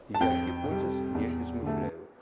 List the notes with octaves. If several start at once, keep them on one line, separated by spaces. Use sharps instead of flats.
A5
F2 G5
C3 G3
E2
D3 A3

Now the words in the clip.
я гипотез не измышляю.